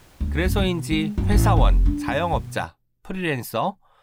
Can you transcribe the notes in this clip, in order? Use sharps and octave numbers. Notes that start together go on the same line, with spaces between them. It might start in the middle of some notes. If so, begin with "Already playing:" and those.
D2
D#1
B2
G#3
F#2
A1
F1
D4
F#2
B2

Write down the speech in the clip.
그래서인지 회사원, 자영업자, 프리랜서,